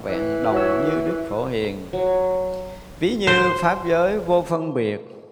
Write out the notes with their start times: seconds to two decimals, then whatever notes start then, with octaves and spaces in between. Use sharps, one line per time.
0.09 E3
0.52 F#4 C#5 E6
1.93 F#3
3.27 C5